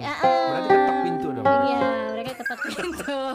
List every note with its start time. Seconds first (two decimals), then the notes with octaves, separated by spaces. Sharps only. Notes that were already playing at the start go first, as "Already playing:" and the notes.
0.23 C4
0.70 G4
1.45 C#4
1.81 C5